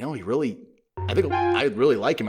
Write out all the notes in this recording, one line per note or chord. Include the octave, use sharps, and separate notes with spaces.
F#2
F4 G5 G#5